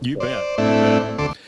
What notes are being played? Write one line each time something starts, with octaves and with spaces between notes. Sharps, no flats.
C5 D5
A2 A3 C4 D4 E4
D2 D3 A4 C6 D6